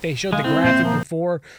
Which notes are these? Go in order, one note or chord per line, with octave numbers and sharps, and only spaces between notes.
G#3 F5
C4 E4
A#2 C5 E5
F3 A#3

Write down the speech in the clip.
They showed the graphic before